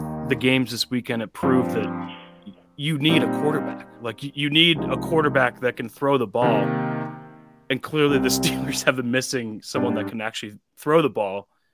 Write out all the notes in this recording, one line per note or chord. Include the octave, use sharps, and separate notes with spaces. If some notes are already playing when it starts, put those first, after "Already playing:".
Already playing: D#2 D#3 A#3 D#4
G2 F3 C4
A#2 G3 C4 D#4
C2 C3 F3 G#3 D#4
C3 D#3 A#3
C2 C3 G3 C4
G#2 G3 D4